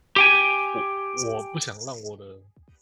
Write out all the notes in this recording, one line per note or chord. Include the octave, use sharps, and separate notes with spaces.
G4 G5 G#5